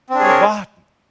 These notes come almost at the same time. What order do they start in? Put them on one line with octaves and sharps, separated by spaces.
C4 D4 G#4 C#5 A#4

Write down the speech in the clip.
und warten